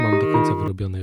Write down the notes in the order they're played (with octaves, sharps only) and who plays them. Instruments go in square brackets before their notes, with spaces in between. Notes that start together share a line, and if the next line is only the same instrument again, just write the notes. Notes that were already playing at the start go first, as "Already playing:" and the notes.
Already playing: [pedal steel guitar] D#4
[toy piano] G4
[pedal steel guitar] D#3
[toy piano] F4